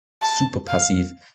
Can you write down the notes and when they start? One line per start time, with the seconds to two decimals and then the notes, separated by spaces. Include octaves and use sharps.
0.22 A5
0.68 F5